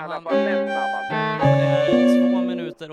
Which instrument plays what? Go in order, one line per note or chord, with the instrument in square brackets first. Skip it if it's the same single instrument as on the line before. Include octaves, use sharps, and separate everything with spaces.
[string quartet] G#3 C#4 G4
G5
D#3 A3
[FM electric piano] C#3 C#4 G#5 [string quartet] C#5 D5
[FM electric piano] B3 F4